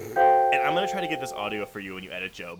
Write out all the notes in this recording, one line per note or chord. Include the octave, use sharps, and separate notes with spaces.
F#4 A4 C5 F5 G5 G6